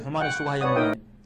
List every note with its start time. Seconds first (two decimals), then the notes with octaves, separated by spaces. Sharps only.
0.21 F#5 G5
0.61 B4 C#5 D5 F#5 D#6
0.76 D#4 A#4 E5 G5 D#6